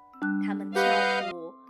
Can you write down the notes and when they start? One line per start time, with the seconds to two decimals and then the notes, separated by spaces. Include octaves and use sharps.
0.22 G3 D4 F#6
0.76 G4 B4 D#5 F5 F#5 G6